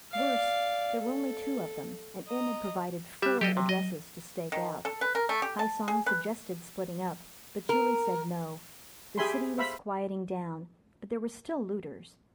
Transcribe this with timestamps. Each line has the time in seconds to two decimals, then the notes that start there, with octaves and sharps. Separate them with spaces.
0.12 D5 F5
1.00 A4
2.28 D#5 A#5
3.22 G3 G4 E5 F#6
3.41 F#3 G4 A4 D#5
3.57 C3
3.69 D#5
4.52 D#3
4.85 A4
5.01 B4
5.15 A#4
5.29 A3
5.42 G4
5.59 A5
5.88 G#4
6.06 B4
7.69 A#4
9.18 G4 G#4 E5 G#5 B5 C6
9.58 C5 E5 F5 B5